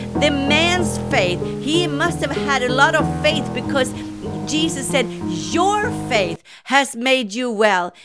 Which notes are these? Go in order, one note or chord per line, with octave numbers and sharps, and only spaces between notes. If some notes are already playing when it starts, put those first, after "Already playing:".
Already playing: E1
E2
E1
E1
D3
G#3
D3
E2
G#3
D3
E2
E1
G#2
G#2
G#1
F3
F3
G#2
G#2
G#1
G#3